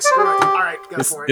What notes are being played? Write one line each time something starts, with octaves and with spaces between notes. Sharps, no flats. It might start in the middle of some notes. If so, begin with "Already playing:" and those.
D5
C5
G#4
G4